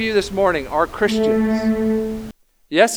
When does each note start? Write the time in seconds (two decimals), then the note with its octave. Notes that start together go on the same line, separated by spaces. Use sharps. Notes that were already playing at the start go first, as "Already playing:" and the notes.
1.06 A3